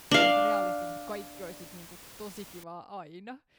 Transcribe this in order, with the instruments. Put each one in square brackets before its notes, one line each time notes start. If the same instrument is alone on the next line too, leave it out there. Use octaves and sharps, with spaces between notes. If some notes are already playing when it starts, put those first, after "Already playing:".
[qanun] D4 F5